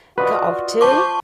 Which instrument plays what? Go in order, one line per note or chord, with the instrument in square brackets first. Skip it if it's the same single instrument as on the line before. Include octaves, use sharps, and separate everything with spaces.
[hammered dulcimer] F4 D5 D#5 [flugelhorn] F#4 [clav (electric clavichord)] B4
[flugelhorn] C5 [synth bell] A5 C#6 D6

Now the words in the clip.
Danke auch Till,